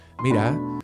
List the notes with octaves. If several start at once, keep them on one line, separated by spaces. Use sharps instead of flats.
C6
B2 A3 D4 B5